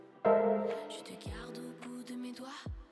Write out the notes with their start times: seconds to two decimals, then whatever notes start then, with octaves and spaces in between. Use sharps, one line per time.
0.25 G#3 A4 A#4 C5 E5 F5